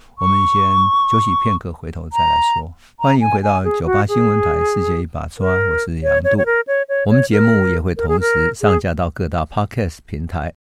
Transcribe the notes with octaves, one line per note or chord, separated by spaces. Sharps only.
C#6
A#5
A#5
G#5
G#5
G#4
F#4
G#4
A#4
C#5
C#5
C#5
A#4
C#5
C#5
C#5
A#4
A#4
G#4
A#4
G#4